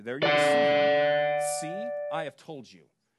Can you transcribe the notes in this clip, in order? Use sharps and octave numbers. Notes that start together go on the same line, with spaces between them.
D5 F#5